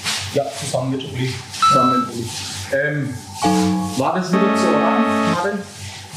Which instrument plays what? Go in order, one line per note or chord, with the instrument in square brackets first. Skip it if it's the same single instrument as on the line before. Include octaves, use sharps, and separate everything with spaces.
[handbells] E6
[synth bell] F#3 D#4 A4 F5 G#5 C#6
[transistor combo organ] A3 C#4 D#5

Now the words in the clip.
Ja, zusammen mit Uli. zusammen mit Uli. Ähm, war das wieder zu erwarten, Martin?